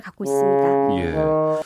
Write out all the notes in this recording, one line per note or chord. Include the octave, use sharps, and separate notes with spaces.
C#3
D#3